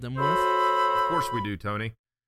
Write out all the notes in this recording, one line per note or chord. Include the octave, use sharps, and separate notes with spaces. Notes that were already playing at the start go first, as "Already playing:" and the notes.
F#3 F#4 A4 C5 E5 B5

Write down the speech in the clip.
them with? Of course, we do, Tony.